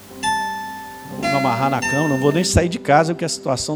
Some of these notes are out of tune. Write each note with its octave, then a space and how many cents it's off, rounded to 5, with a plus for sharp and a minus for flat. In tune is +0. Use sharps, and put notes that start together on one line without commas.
A5 -5
F4 -40
A5 +40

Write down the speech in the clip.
Eu vou me amarrar na cama, não vou nem sair de casa porque a situação